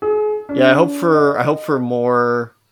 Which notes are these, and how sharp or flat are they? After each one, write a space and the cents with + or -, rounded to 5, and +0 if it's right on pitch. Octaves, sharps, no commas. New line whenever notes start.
G#4 +35
D4 -45
D#5 -15